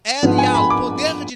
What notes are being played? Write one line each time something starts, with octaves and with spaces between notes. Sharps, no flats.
G#2 F3 B3 D4
G#5
B5
D6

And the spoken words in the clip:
Eliá, o poder de